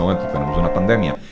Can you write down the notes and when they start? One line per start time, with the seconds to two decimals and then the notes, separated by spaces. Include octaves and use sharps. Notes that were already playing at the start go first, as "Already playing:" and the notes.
Already playing: D3 C4 A5 C6
0.11 A3 F5
0.23 E5
0.35 D3 C5
0.47 A#4
0.59 C4 A#4
0.84 D3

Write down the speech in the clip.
momento tenemos una pandemia,